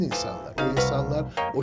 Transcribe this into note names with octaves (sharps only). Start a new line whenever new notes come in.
E3 F3 A4
C#3 D#4 F5
C2 F#4 B4 F5
A#3 C#5 D#5 G5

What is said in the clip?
insanlar. O insanlar o